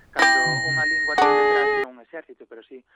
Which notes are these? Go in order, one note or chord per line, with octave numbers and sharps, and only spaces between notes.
E4 G4 A#6
D4 F#4 G#4